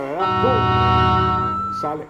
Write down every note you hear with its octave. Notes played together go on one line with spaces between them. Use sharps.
E2 G2 A#2 D#4 F#4 E6